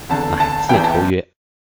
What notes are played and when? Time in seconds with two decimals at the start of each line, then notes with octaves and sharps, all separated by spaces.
0.09 E2 D3 A5
0.40 A5
0.69 E2 E3 G5
0.84 A5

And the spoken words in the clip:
乃自筹曰